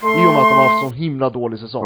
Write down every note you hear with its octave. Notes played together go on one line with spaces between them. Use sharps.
A3 C6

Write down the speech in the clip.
I och med att de har haft sån himla dålig säsong.